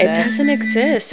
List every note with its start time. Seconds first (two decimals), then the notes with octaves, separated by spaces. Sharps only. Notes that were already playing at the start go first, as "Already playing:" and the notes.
Already playing: A3 A6
0.31 B6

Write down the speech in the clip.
It doesn't exist.